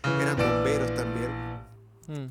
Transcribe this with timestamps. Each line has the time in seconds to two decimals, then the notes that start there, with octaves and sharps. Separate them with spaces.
0.04 C#3 E3
0.37 A#1 E3 B3 D5 E6 D7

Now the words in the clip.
eran bomberos también. Mm.